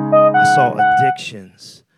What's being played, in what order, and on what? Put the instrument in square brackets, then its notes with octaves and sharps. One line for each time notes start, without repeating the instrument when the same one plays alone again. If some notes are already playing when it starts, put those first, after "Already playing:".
Already playing: [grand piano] C#3 G#3 D#4 G#4
[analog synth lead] D#5
F#5
F#5